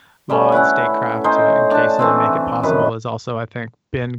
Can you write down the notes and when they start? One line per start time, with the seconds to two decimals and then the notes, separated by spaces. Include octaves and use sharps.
0.30 G3 A3 C#4
0.52 C#4 E4 B4 F#5
1.24 C#4 D#4 C5
1.71 D4 A5
1.99 E3 A3 C4
2.63 F#2 D#3 B4